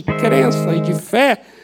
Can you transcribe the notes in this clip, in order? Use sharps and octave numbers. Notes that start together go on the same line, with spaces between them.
D#3 G#3 C5 E5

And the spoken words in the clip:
crença e de fé